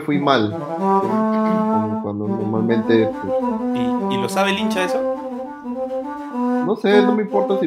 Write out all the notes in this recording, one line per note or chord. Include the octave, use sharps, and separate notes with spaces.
F#3
E3
E3
D3
E3
G3
G3
A3
G3
G3
F#3
A3
B3
C4
D4
C4
B3
A3
B3
G3
G3
A3
D4
C4
D4
C4
B3
C4
D4
B3
C4
C4
D4
D4
B3
B3
C4
C4